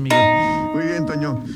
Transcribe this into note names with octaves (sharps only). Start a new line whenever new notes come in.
D#4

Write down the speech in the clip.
Miguel. Muy bien, Toño.